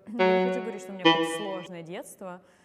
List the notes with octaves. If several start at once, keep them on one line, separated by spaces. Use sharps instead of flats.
F#3
E3